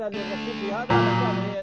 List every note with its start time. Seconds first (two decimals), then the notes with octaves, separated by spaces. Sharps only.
0.14 A3 D4
0.90 A#2 F#3 D5